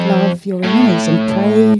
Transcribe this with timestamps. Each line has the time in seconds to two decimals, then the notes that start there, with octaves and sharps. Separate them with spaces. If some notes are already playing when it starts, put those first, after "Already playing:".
Already playing: F2
0.64 A2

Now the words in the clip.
love your enemies and pray